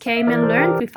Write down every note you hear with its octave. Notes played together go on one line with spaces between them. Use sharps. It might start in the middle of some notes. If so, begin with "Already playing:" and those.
F5
E5
E3 A#4 D5
C3 A4 C5
G4 A#4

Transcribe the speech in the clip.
came and learned with